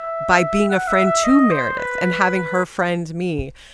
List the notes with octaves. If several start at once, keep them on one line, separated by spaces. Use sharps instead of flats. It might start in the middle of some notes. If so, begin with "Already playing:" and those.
Already playing: E5
F#5
E5
E5
D#5
C5
B4